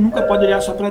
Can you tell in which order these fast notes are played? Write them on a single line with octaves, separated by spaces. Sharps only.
D#5 C#5 B4